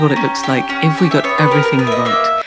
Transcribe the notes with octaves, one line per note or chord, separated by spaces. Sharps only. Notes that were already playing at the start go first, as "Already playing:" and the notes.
Already playing: G4 A#5
C#4
G4
C#4
G4 G#5
E5
B3 C#5
B4
G4 A#4
A#4
B3 B4
E5
D#5
A#3 E5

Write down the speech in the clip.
what it looks like if we got everything right.